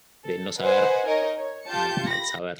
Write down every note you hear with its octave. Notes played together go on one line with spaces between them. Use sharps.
A4
B4 C5 D#5 F#5 G#5
D#4 A#4 C#5 D#5
C#5
F4 G4 A5 G6 C#7
B5 A#6